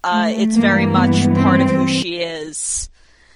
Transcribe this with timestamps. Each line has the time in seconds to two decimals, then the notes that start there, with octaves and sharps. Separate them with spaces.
0.13 A3
0.54 G2 E3 G#3 A#3
0.95 B3
1.36 C4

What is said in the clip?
Uh, it's very much part of who she is.